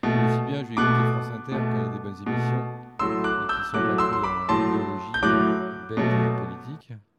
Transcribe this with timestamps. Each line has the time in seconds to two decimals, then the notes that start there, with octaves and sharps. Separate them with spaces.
0.03 B2 A3
0.77 B2 A3 D6 F#6
1.52 B2 A3
2.26 B2 A3
2.99 A2 F#3 A3 C6 E6
3.24 D6 F#6
3.49 E6 G6
3.74 A2 F#3 A3 D6 F#6
3.98 C6 E6
4.13 C6
4.23 B5 D6
4.49 A2 F#3 A3 A5 C6
5.14 G6
5.23 A2 F#3 A3 D6 F#6
5.97 B2 F#3 A3